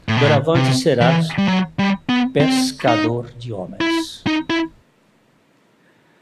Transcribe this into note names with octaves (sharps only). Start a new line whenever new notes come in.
A2
B2
A2
C3
E3
G3
F#3
G3
B3
C4
D#4
E4
D#4
E4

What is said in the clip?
doravante serás pescador de homens.